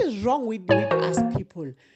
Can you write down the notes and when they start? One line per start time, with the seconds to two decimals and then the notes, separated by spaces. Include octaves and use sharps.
0.69 A2 C#5 G#5
0.91 E3 F#4 A#4 C5
1.17 A#3